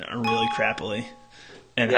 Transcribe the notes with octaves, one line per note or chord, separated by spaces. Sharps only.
G#5 C#6